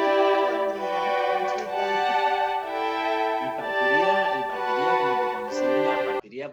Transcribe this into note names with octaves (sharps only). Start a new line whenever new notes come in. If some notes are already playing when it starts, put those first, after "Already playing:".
Already playing: E4 G4 D5
F#4 B4 D5 G5
G4 D5 F#5 A5
E4 A4 E5 G5
G4 D5 A5
F#4 B4 F#5 A5
D4 G4 C5